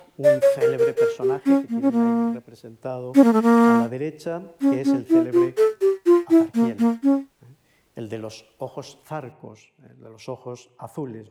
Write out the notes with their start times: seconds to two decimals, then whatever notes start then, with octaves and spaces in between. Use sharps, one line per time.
0.24 D5
0.42 C#5
0.61 A#4
0.79 A#4
0.97 A#4
1.22 G4
1.46 C#4
1.69 A#3
1.81 C#4
1.92 A#3
3.15 C#4
3.24 A#3
3.33 A3
3.42 A#3
4.61 C#4
4.84 C#4
5.10 E4
5.33 F4
5.57 A4
5.81 G4
6.06 F4
6.30 E4
6.55 A#3
6.79 A#3
7.03 C#4